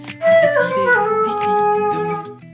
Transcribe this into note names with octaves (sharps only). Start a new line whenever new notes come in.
E5
D5
B4
C5
B4
G#4
A4
G#4